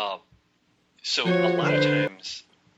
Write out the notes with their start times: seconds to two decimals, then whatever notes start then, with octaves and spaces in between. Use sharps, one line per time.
1.24 F3 F#4 C#5
1.62 D3 B4 C5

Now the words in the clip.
Um, so a lot of times,